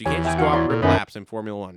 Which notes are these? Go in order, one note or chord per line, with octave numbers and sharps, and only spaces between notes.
E2 G4 C#5 G#5
E5 G5 G#5
F#4 F5 F#5 C#6
E4 C#5 D5 C6
A#2 A4
F#2 D#3 B3 C#5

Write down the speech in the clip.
You can't just go out and rip laps in Formula One.